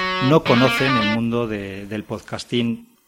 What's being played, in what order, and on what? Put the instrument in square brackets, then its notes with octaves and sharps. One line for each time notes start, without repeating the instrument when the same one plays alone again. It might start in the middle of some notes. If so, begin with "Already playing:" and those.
Already playing: [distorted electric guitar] F#3
F#3
A#3
A#3
C#4
D4
D4